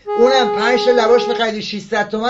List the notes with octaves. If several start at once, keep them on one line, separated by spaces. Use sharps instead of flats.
G#4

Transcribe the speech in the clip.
اونم 5 تا لواش میخریدی 600 تومن.